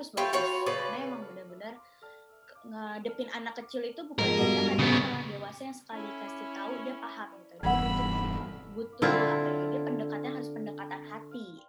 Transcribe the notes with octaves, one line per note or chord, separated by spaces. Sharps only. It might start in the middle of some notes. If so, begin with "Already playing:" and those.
A3 E4 F4 G4
F4 F#4 B4 C#5
C#3 B4 D5
F2 G#2 A#4
G2 B2
C#3 B3
C#4 E4
E1 E2 G2 F#5 B5 E6 G#6
D3 C4 E4 F4